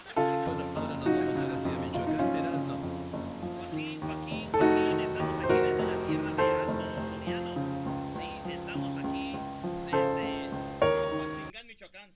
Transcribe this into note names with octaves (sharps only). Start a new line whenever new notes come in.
C#3 F4 A4
F2
F#1
F3 D#4 F#4
C#3
F2
F#1 F4
D#4
F3 C#4 F4
C#3
F2
F#1
F3
D#3
D#2
F1
A4
F1 D#4 F#4
D#3
D#2
C5
F1 F#4 A#4
F1
D#3
D#2 A4 C5
F1
F1
F3
C#3
C#2
C#2
F3
C#3
C#2
C#2
F3
C#3 A4 C5
C#2
C#2
D#2 A#4 C#5
D#3